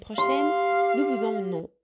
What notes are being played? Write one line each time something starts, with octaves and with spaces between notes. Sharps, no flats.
G4 F5 C6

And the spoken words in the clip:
prochaine, nous vous emmenons